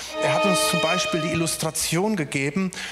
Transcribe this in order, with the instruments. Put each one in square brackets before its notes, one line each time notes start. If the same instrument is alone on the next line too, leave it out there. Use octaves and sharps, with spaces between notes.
[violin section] D#4 A4 D#5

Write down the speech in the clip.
Er hat uns zum Beispiel die Illustration gegeben